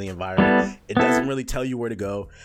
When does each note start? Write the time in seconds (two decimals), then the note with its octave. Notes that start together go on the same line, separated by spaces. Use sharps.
0.38 G3 B3 E4 A4
0.97 B3 E4 A4